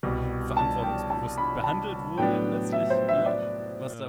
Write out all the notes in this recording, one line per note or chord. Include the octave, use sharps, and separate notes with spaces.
C2 B2 G3
A5
G5
A5
B5
A5
A2 F#3 B3 D4 G5
E5
C5
E5
D5